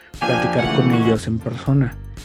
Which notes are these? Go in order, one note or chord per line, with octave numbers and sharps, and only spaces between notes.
F3 A#3 D4 G4 G#5
C#3 E3 A3 F#5
G#3 C#4 F#4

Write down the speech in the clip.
platicar con ellos en persona.